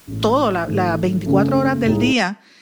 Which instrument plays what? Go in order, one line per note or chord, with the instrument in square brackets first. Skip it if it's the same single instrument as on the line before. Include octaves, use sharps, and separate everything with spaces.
[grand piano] A1 A2 G#3
G#1 G#2 D#3 A3
F#2 C#3 F#3 A3
B1 A2 G#3 D#4 G#4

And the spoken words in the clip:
todas las 24 horas del día